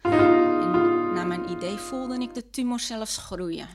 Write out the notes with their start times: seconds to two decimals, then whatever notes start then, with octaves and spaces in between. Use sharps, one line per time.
0.05 F4
0.12 D#4
0.19 F4
0.74 F4